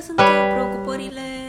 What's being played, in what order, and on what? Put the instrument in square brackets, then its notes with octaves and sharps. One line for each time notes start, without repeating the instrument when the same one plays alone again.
[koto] G3 B4 C#5